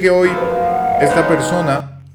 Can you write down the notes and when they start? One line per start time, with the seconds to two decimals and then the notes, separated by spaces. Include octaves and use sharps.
0.23 F#2 F3 A#3 F#4
0.37 B4
0.51 F5
0.66 F#5
0.80 F5
0.91 F5
0.95 D#5
1.02 B4
1.09 F#2 C#3 G#3 B3 D#4 C#5